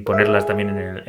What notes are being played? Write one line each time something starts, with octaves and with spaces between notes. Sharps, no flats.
A#4
E5
G#4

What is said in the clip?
ponerlas también en el,